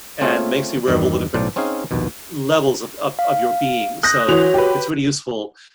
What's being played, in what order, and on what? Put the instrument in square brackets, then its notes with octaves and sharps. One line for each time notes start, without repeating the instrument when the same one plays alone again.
[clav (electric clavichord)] A3 C4 C#4 F4 G#4 C#5
E2 G2 D#3 G3
B1 A2 C5 D5
C4 C#4 D#4 G#4 F5
A#1 D#2 B2
[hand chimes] F5
[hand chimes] D#6 [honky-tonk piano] F#6 G6 A#6
[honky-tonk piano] E3 F7 [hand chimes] F#4 C#5
[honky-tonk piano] G4 B4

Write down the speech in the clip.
and makes you aware of all the different levels of, of, of your being. So it's really useful.